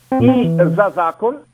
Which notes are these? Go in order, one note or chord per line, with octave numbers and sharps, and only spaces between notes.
C4
A#2
C4
B3
E3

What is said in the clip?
i za zakon